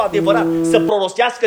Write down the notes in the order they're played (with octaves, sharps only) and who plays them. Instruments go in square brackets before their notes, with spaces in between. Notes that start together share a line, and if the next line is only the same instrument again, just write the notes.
[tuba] E3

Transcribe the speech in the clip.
adevărat să prorostească